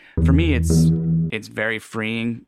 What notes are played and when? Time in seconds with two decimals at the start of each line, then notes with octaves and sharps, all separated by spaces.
0.17 E2
0.70 E2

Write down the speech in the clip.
for me, it's it's very freeing.